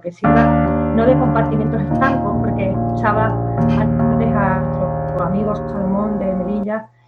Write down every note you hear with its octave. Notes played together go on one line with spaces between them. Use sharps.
D#2 D4
D#2
D3
D#2
A#2 D#4
A#1
A#2
A#1
D#2
D#2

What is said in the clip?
que sirva no de compartimentos estancos, porque escuchaba antes a nuestro amigo Salomón de Melilla